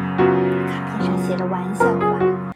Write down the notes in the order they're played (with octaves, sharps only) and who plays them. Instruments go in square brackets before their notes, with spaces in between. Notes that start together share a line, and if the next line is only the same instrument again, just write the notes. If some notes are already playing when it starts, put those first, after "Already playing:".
Already playing: [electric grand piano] F#2 C#3 F#3 B3
[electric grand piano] F#2 C#3 F#3 B3 F4 [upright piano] F#4
[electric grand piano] F#2 C#3 F#3 B3 F4
[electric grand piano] F#2 C#3 F#3 B3 F4 [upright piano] A#4
[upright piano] G#4
F#4